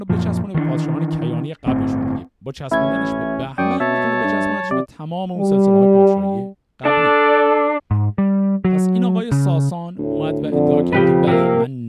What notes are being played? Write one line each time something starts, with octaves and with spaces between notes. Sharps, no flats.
F#2 A#2 F3
D#3 E3 A3 D4
G1 A2 C4
A1 C#4 E4 G#6
F#2 D5 G5 C#6 D#6
B2 C#5 E5 A5
G2
C3 D5
G3
D4 A4 D5
G#2
G3
F#3
C#3
D2 A2
F2 D3
C#3 F3 G4 B4
C3 A#3